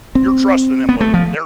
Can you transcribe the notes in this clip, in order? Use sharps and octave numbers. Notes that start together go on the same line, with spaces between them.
C4
B3
A3
F3